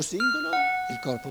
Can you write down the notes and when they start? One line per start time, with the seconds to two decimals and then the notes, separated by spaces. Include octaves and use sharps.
0.20 F6
0.53 F#5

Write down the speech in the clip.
singolo il corpo